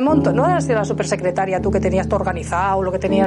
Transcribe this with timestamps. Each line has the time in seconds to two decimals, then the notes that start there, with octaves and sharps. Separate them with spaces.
0.08 E2 D#3 F#3 C#4 E4
1.57 E1 D#2 D#3 A3
3.08 A3 D#4